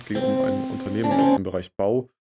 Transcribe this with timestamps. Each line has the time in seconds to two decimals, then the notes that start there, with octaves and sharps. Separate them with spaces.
0.15 C4
1.04 D4
1.11 C#4
1.19 C4